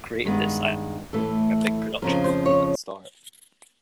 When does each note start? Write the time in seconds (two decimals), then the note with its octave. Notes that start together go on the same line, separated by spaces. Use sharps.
0.25 G2 D#3 G#3 B3
1.13 A2 E3 A3 A4
2.02 F2 C#3 F3 A#4
2.24 C5
2.46 C#5